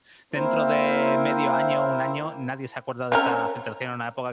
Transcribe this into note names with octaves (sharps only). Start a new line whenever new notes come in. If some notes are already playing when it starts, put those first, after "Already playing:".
A#3 C4 E4 A#4 C5
C4 C#4 A#4